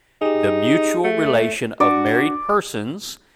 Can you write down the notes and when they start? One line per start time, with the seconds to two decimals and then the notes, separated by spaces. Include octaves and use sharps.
0.22 D#4 G4 G#4
1.04 A3
1.80 D4 F#4 D5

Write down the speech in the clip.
The mutual relation of married persons,